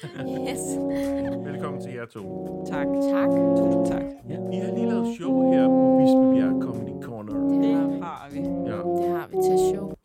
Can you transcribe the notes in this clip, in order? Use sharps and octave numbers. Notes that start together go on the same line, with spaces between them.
F#2 D#3 F#3 C4
C#4
A#2 F#3
F2 D#3 F#3
C#4
A2 F3
A#2 F#3
A#3
F2 C#3 F3 C4
F2 C#3 F#3
F#2 D#3 F#3 C#4
F#2 F3 C#4
F4
F#2 D#3 F#3 F#4